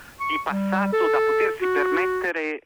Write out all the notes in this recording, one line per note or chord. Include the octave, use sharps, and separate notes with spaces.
C#6
G3
A4
F#4